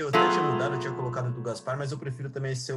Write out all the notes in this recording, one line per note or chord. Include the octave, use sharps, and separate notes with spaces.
F#3 A3 B3 F4 G#4